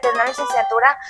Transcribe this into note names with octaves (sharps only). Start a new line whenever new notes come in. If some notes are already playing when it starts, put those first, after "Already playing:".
C#5
D#5
D5
B4
G5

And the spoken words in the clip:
tener licenciatura